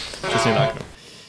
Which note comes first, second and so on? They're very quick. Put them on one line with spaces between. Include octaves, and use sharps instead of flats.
F#3 G#3 A2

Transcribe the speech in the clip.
Přesně tak, no.